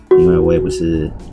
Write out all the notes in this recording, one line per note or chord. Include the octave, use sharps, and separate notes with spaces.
F#4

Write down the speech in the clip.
因为我也不是。